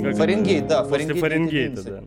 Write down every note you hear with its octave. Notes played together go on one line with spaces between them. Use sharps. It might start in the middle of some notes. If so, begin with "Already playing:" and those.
Already playing: G#2 F3 G#3
C#3